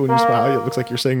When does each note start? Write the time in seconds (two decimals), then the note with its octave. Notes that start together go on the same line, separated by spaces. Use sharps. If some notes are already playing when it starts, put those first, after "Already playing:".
0.09 A#3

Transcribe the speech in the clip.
when you smile, it looks like you're saying